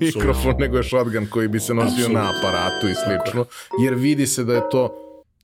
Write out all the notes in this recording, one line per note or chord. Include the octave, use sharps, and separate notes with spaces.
C2
G#1
B3 F4
G1 E4 F#4 G6
E5
G4 A#5
D#4 A#4 C5 C#5 A#5